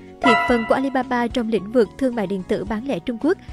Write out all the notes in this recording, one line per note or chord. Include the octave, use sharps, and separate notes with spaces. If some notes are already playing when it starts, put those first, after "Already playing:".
F5 B5 E6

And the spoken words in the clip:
thị phần của Alibaba trong lĩnh vực thương mại điện tử bán lẻ Trung Quốc